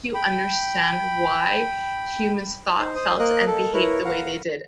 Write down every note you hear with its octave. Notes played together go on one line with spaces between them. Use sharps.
G5 B5
D#4 C5
C5 D#6
A#3 A#4 D#5 F#6
A4
E4 A#4 B4 C#5
F5 F#5 A#5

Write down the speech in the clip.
you understand why humans thought, felt, and behaved the way they did.